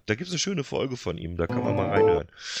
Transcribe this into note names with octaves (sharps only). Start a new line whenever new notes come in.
B2
D4
D#2
A4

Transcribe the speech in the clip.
Da gibt es eine schöne Folge von ihm, da kann man mal reinhören.